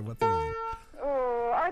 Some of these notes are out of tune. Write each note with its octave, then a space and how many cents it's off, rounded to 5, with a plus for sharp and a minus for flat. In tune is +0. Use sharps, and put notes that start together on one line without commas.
A4 +45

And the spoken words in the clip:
в отъезде? А